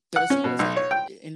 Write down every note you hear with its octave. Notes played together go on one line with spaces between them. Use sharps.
F#5
C#4
B2
B1
C#5
G5